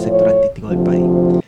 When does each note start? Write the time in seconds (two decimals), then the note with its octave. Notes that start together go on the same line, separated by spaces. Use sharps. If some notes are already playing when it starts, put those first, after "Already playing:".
Already playing: A2 F3
0.10 C#5
0.68 D2 C3 F3